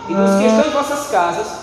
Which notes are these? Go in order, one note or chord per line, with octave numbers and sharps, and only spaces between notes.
G3
A3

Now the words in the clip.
e dos que estão em vossas casas,